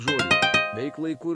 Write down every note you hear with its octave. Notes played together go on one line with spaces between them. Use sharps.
C5
F5
D#5
G5
D#5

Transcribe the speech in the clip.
žodį, veik laiku